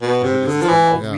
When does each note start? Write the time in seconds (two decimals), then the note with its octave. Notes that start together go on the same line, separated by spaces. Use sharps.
0.02 B2
0.24 C3
0.47 D3
0.62 F3
0.68 E3